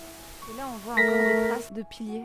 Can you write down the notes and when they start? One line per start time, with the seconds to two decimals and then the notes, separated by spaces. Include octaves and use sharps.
0.97 A3 A#4 A#6 B6